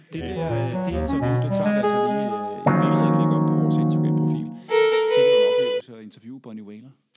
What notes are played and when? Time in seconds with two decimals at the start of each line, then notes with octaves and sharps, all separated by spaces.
0.17 E2
0.36 E3
0.49 A#2
0.73 F#3
0.91 D#2
1.08 C#4
1.22 B2
1.50 G3
1.65 G#3
1.83 G#4
2.08 G#3
2.30 G#4
2.66 D#3 F3 F#3 A#3 C#4
4.70 A4 A#4
5.09 B4